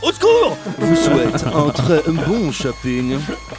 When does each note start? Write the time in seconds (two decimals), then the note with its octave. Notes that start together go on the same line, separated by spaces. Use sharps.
0.21 D#4
0.78 E4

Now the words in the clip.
au secours Vous souhaite un très bon shopping.